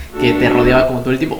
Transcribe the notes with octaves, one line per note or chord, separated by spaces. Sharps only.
A3 D4 F#4 A4